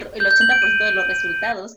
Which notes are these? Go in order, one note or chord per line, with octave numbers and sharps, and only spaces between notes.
G6
G6
F#7
D7
D#7